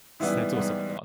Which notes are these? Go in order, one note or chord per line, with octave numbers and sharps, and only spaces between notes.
G#2 E3 G3 B3 E4
G#2 E3 G3 B3